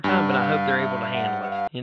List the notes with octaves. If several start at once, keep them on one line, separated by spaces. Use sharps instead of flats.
G2 F#5 G#5
F#5
F5
F5
E5
F#5
F#5
F5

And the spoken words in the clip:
time, but I hope they're able to handle it. You